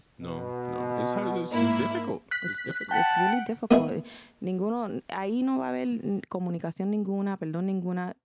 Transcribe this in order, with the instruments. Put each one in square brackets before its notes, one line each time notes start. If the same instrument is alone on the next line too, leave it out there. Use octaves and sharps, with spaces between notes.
[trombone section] B2
[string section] G#2 A#3 E4
[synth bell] F#6 B6
[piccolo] F#5 [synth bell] G5 [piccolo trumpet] A5
[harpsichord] A#3 B3 D#4 E4 G#4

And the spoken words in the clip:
No, no, it's, it's difficult. It's, It's, difficult. it's really difficult. Ninguno, ahí no va a haber comunicación ninguna, perdón ninguna.